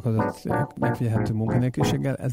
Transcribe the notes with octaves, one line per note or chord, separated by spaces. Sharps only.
G#2 F#3 B3 D4
A#2 F#3 A#3 D4
A#2 F#3 A#3 D4
A#1 G#2 F3
A#1 G#2 F3
A#1 G#2 D#3 G#3 B3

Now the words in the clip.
között megfigyelhető munkanélküliséggel, ez